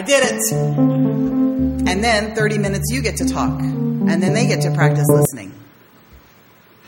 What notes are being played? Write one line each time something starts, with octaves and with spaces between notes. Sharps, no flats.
A3
D3
C4
A3
C4
D2
A3
A3
D3
D2
D2
C4
D3
A#3
G3
D3
D3
D3
D3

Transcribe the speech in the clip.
did it. And then 30 minutes, you get to talk. And then they get to practice listening.